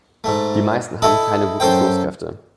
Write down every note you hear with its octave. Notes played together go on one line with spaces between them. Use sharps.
G#2 A3
E4 A4 D#5
F#2 A4 C5 G5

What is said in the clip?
Die meisten haben keine guten Führungskräfte.